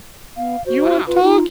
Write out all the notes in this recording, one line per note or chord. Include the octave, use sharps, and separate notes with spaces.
B3 F5
F#4 C5
F4 B4
D#4 F4